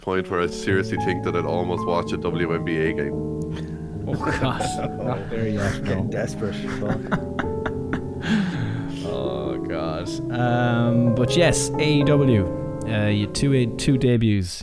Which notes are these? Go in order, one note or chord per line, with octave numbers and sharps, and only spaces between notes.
F#3
A3
A2
A1 G#5
F#3
A3
A3 C6
D#2
D#3
D#2
A3
D#2
E3
A3
G#2
A1 A5
E3
F#5
A3
D#3
G#3
C#5
C3
C#2
D#3
G#3
C3
F#3
E2
F#1 A4
C3
F#3
E3
F#2
C#3
F#2 G#4
F#4
E3
E4
F#2
D#3 D#4
E4
C2
E4
C3
C5
C2 C#5
C#5
D#3
C5
C2
G#4
C#3 A4
G#1 A4
F#2 C5
G#1
C#3
G#1
F#3
A3
C3
G#4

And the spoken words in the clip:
point where I seriously think that I'd almost watch a WNBA game. Oh God. Not there yet. Getting No. desperate. Fuck. oh God. Um. But yes, AEW. Uh, you two two debuts.